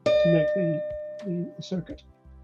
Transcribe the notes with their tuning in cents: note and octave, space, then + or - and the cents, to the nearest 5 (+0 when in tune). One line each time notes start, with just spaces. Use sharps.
D5 +45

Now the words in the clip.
to make the, the, the circuit.